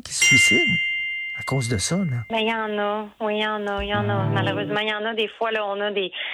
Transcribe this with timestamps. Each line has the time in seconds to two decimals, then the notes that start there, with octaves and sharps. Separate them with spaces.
0.22 C7 F7 G7
3.94 A2
4.15 D3 E3 G4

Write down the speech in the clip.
qui se suicident à cause de ça, là. Mais il y en a, oui, il y en a, il y en a. Malheureusement, il y en a des fois, là, on a des,